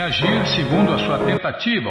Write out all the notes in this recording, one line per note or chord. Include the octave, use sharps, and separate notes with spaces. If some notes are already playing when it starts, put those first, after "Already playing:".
F#2 C#3 F3 G#3 C#4
G#2 D#3 G#3 D#4 A#4
C#3 F3 G#3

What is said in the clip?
agir segundo a sua tentativa